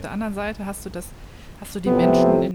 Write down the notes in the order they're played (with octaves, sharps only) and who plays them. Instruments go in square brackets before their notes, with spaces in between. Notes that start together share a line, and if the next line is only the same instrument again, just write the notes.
[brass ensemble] F2 A2 C3 [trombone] B3